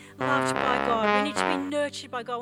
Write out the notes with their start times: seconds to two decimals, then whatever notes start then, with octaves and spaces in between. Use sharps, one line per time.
0.21 C3
0.54 C#2
1.03 G#3
1.36 F#2